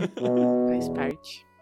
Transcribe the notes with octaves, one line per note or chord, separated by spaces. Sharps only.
B2
E2